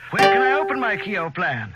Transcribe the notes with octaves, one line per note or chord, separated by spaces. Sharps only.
G4 D5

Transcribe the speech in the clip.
Where can I open my Keogh plan?